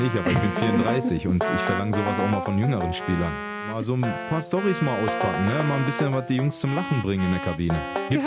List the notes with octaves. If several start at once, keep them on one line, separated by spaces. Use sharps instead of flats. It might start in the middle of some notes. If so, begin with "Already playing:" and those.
Already playing: F3 D4
A#3
A3
A#3
A#3
F#3 A3
A#3
G3 A3
B3
B3
C4
C#4
B3
F#3
G#3
F3 A3
A#3
F3
F#3
F#3
F3
E3
E3
F3
G3
F3
E3
C#4
C#4
F3 C#4
G3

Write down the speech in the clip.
ich, aber ich bin 34 und ich verlange sowas auch mal von jüngeren Spielern. Mal so ein paar Stories mal auspacken, ne? Mal ein bisschen was die Jungs zum Lachen bringen in der Kabine. Gibt's